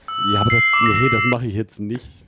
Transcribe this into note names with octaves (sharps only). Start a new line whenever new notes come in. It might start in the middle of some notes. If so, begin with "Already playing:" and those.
E6
C7
D6
A#6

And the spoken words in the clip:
ja, aber das, nee, das mache ich jetzt nicht.